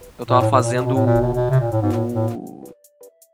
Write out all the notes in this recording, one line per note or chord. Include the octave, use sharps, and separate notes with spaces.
A#2
A2
A2
A#2
B2
B2
A2
A#2
B2
B2
C3
A#2
A2
G#2
A2
A2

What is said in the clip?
Eu tava fazendo o.